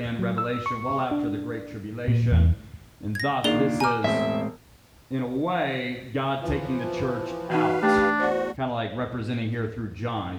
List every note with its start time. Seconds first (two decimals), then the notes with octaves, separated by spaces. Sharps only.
0.19 F#3
0.38 E6
0.66 C#6
1.11 D4
2.08 A#2
2.32 E2
3.15 G#6 A#6
3.44 A#2 D#3 D4 F4 G#4 D5 G7
3.80 G#5 A#5 D6 F6
4.04 E1 A2 G#3 C4 E5
6.42 E3 F3
7.50 E3 D#4 F#4 B4 F5
7.83 A3 D4 G4
8.20 E2 F#4 C5 D5 F#5